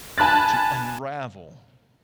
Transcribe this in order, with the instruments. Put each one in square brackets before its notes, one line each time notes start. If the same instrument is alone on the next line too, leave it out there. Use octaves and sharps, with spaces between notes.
[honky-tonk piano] G#5 A5 B5 F#6 A6